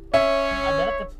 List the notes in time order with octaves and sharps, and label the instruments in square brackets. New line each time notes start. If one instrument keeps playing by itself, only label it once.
[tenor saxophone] C#4 [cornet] C#5 [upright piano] E5